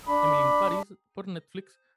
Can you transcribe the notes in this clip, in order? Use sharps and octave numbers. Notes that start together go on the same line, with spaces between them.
D4 B5